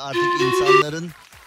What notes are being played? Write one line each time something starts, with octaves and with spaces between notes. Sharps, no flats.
F4
F#4
G4